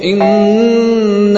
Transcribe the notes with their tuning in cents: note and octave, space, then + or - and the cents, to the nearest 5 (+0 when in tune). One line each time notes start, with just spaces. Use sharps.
E5 +0 G5 +45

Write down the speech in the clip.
ان